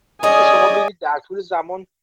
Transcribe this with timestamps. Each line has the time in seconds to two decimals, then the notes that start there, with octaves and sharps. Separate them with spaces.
0.23 C#4 G#4 D5 D#5 G#5 D#6